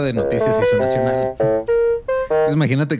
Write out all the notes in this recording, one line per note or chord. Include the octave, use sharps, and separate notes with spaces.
C#2
A3
B4
C3
A2
A#4
C5
D#3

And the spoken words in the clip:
de noticias hizo nacional. Entonces imagínate